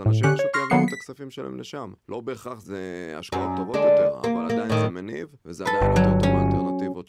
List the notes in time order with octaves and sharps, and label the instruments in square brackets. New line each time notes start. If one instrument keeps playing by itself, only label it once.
[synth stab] A2
D3 C#4 G4 F#6 C#7
C#5
C6 C#6 F6 A#6 C7
D#3 F#3 A#3 B3 C7 C#7
B6
[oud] F#2
D3 G#3 D4
A#3
A#3
A2 D#3
[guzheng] A4 B4
[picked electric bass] G1
[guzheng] F#3
C#4